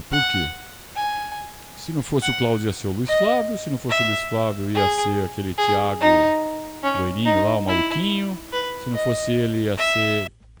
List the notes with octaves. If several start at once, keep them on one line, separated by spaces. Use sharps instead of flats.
F#5
G#5
F#5
D#5
E5
G#4
G#4
D#4
C#4
D#4
E4
B4
D#5
E5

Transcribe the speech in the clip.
Por quê? Se não fosse o Cláudio, ia ser o Luiz Flávio. Se não fosse o Luiz Flávio, ia ser aquele Thiago loirinho lá, o maluquinho. Se não fosse ele, ia ser.